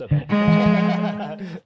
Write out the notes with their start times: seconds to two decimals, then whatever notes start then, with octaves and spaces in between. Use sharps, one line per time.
0.11 D3
0.30 G#3
0.48 E3
0.66 F3